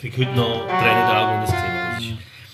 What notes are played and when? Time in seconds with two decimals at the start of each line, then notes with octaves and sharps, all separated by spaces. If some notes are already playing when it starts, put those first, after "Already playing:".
0.22 G3
0.69 F#3
1.50 F4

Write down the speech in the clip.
kriege heute noch Tränen in den Augen, wenn ich das gesehen habe. Das ist,